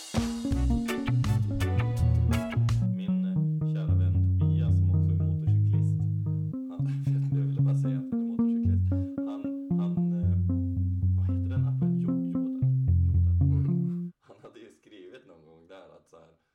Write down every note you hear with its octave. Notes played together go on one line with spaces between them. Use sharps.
A#3
C#4
A#3
C#4
G#2
C#4
A#2
A#2
A#3
A#2
F#3
F#3
D#3
D#3
F#2
F#2
D#3
F#2
D#3
D#3
G#2
D#3
G#2
D#3
C4
C#3
C#3
C#3
C#3
C4
A#3
A#3
F#2
C#4
C#4
C#4
F3
F3
F#2
C4
F#2
F#2
C4
C3
F3
C4
C4
C3
F2
F2
C#3
F3